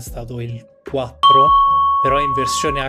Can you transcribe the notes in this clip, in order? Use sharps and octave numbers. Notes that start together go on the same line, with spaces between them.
C#6 G7